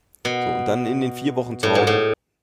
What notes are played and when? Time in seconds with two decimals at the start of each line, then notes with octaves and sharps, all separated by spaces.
0.25 B2
1.63 A2
1.75 G#2
1.87 A2